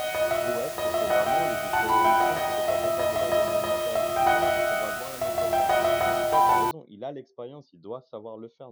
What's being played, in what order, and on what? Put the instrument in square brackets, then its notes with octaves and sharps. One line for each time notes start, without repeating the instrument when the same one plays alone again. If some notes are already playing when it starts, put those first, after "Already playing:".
Already playing: [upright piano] D#5 F#5
D#5
E5
D#5
E5
D#5 F#5
E5 G5
F#5 A5
G5 B5
E5 G5
D#5 F#5
D#5
E5
E5
D#5
E5
D#5
D#5
D#5
E5
G5
D#5 F#5
E5
E5
E5
E5 G5
D#5 F#5
E5
D#5 F#5
G5 B5
F#5 A5